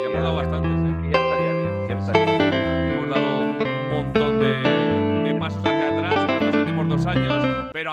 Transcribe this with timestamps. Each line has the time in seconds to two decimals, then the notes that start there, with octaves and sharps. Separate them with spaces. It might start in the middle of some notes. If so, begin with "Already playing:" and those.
Already playing: G4 C5
0.14 E2
0.39 E2
0.64 E3
0.89 E2
1.14 E2 G4 C5
1.39 E3
1.65 G2
1.90 G2
2.14 E3 E4 A4
2.27 E4 A4
2.40 G2 D4 G4
2.52 C4 E4
2.65 E2
2.90 D3
3.15 D3 A3 D4
3.40 D3
3.60 A3
3.65 C3 C4
3.90 C2
4.15 C2 A3
4.41 C3
4.65 E3 A3 D4
4.90 G2
5.16 E3
5.41 G2
5.66 D3 E4 A4
5.90 G2
6.11 A4
6.16 G2 D4 G4
6.29 C4 E4
6.40 G2 A3 D4
6.53 A3 D4
6.66 E3
6.91 C2
7.15 C3 C4
7.30 D4
7.41 C2 C4